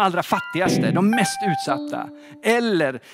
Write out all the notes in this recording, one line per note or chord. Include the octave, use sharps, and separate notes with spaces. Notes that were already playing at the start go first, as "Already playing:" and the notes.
B5 F6
C3 D#3 E3 F#3 G3 B3
G5
D4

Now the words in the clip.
allra fattigaste, de mest utsatta. Eller